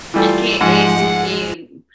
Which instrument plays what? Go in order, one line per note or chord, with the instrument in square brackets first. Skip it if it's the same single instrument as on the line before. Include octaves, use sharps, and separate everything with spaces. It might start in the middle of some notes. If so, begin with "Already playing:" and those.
[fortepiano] E3 G3 A3 [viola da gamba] F4
[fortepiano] G#2 [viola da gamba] F3 G#3 [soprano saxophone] F#5
[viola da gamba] G#3